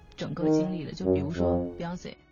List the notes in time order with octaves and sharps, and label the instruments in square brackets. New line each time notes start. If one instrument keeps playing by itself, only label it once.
[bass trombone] D#3
F#2
F2